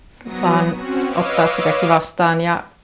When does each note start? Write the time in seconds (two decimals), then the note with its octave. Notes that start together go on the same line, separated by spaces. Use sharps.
0.25 F#3 B3 D#6 A#6
0.74 C4 C#4 F#4
1.06 B4 C#5 D#5 F5 D6 E6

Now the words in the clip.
vaan ottaa se kaikki vastaan ja